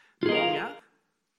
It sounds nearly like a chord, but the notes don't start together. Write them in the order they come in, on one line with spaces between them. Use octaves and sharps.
F4 G#4 D#5 A#4 F5